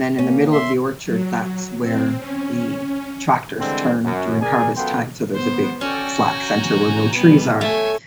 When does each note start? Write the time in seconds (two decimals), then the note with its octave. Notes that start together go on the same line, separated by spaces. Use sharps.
0.19 A#3 C#4
0.52 E5 C6
1.05 F#3
1.81 C4
2.18 C#4
3.60 D3 E3 G3 G#3 C4
4.04 F#2
4.41 G#4 A#4 D5 G#5
4.76 F#2 B3 F4 A4 G5 C6
5.35 B3 C5
5.81 C#4 F#4 A4 D5 G5
6.22 G#5 A#5 G6
7.15 B2 G3 B3
7.61 A3 C#5 E5 G#5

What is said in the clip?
then in the middle of the orchard, that's where the tractors turn during harvest time. So there's a big flat center where no trees are.